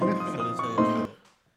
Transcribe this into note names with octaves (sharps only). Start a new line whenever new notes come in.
F3 C4 D#4 C6
D#6
D#6
C#6
A#2 A3 C4 D#4 C6